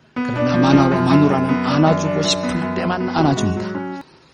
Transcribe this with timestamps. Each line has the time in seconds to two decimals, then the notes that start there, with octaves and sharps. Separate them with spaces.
0.16 B3
0.36 D4
0.54 F3
0.73 F3
0.92 F#2
1.10 F#2
1.30 F#2
1.49 B3
1.68 D4
1.87 F#2
2.05 D4
2.24 F#2
2.43 B3
2.62 F#2
2.80 F#2
3.00 B3
3.19 F#4
3.37 G#2
3.57 F#3
3.75 C#4